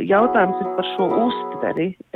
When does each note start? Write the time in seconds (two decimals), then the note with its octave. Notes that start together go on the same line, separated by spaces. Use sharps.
0.10 F#4
0.18 F#3 B3 E4 G#4
0.64 F#3 B3 E4
0.98 A#4
1.10 F#3 B3 E4 G#4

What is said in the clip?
jautājums ir par šo uztveri,